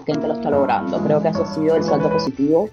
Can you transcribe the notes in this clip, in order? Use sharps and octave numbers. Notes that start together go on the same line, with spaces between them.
A#3 E4
G2
E3 G#3
G2 C#5
E3 G#3 B4
C#5
B4
B4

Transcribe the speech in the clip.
gente lo está logrando. Creo que eso ha sido el saldo positivo,